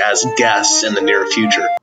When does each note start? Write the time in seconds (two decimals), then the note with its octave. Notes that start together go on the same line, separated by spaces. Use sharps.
0.08 A4
0.22 A5
0.37 A5
0.52 D#4
0.68 D#4
0.82 D#4
0.97 A#4
1.11 D4
1.27 D4
1.42 F5
1.56 F5